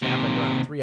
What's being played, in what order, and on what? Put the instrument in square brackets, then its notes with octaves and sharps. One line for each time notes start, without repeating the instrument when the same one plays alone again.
[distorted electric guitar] D#2 C3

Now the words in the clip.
happened around three